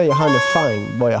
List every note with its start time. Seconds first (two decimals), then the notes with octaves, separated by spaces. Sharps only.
0.10 C6
0.19 A4
0.27 C#5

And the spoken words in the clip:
af, at jeg har en erfaring, hvor jeg